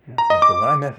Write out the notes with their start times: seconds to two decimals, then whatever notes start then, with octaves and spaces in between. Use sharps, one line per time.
0.18 A#5
0.30 D#5
0.42 D6